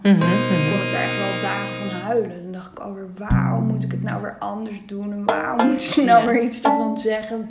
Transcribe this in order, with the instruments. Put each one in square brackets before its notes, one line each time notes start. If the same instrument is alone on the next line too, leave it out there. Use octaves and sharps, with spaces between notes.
[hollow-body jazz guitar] B2 [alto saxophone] A#3 [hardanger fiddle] D#4 [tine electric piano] C5
[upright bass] C3 F#3
[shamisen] D#3
F3
C#4 D4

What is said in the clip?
Mhm. Kon ik daar echt wel dagen van huilen. Dan dacht ik alweer, waarom moet ik het nou weer anders doen? En waarom moet ze nou Ja. weer iets ervan zeggen?